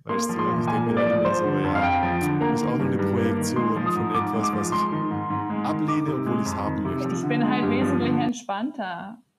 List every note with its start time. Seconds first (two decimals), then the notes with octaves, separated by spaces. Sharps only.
0.09 A#3 C6
0.29 F3
0.39 C6
0.47 A#2
0.67 A#2 G#5
0.86 A#3
0.97 D5
1.05 F3
1.25 F3 C5
1.44 D3
1.63 F2
1.75 F5
1.83 F2 G5
2.03 F3
2.22 D3
2.41 A#3 A#5
2.61 D#3
2.79 G2
2.99 G2
3.17 A#3
3.37 D#3
3.56 G#3 C6
3.76 F3
3.86 D#6
3.96 G#2
4.14 G#2 D6
4.34 G#3
4.43 D6
4.53 F3
4.72 G#3 C6
4.92 D#3
5.11 G#2
5.30 G#2
5.50 G#3
5.69 D#3
5.88 D#3 D6
6.07 C3
6.26 G#3
6.46 F2
6.66 D#3
6.85 C3
7.04 F3
7.23 D3
7.43 G#3
7.62 G2
7.81 F3
8.01 D3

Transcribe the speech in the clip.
Weißt du, ja. ich denke mir da immer so, ja, ist auch nur eine Projektion von etwas, was ich ablehne, obwohl ich es haben möchte. Ich bin halt wesentlich entspannter.